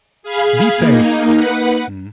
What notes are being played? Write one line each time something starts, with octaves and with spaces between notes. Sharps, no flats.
G#4 F5 B5 G#6
A#3 D#4
B4 F#5